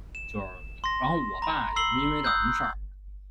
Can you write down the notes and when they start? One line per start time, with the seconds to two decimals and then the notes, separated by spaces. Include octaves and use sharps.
0.15 E7
0.84 C6 A#6
1.42 A#5 B5
1.76 E6 C7 F#7 G7
2.24 D#6 E6 F#6 G6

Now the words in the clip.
就是，然后我爸也不是因为点什么事儿，